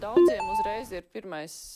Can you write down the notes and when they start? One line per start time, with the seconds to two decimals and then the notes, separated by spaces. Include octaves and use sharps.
0.17 F4
0.28 D#5
0.40 A5